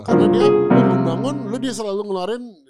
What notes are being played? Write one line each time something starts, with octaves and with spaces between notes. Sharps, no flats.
G2 F3 A#3
G#4
C3 G3 A#3